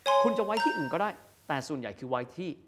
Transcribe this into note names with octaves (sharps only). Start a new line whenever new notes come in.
C#5 G#5 C6
A#5 G6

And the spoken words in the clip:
คุณจะไว้ที่อื่นก็ได้แต่ส่วนใหญ่คือไว้ที่